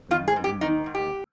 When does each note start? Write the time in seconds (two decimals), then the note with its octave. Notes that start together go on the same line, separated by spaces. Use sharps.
0.11 D#3 F4
0.28 G#4
0.36 G#2
0.44 G4
0.61 D#3 D#4
0.86 G#2
0.95 G4